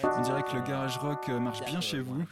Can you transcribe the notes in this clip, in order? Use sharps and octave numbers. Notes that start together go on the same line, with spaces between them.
D4 F#4 D#5